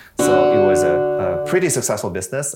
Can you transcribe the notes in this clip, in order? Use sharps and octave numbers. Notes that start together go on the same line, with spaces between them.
D3 F#4